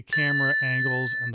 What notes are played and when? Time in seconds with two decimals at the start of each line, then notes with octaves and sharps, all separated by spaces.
0.13 A6